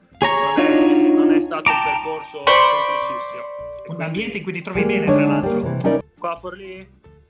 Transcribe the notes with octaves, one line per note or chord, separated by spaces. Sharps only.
G#4 C#5 A#5 C#6
D4 D#4 F4 F#4 C#5
G5 A5 A#5 D6
C5 D5 B5 C#6
G3 G#3 A#3
D3 G#3 D4 D#4 C#5
G3 A#3
C3 E3
G3 C#4 D#4 E4 A#4 D5